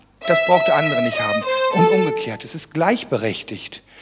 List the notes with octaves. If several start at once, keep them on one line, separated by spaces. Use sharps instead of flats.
E5
E5
D#5
C5
A4